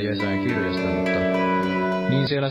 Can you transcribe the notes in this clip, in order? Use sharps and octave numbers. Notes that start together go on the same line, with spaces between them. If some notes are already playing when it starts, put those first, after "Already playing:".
Already playing: G2
E4
F#2 A3
D4
E4
B4
F#2 B4
B4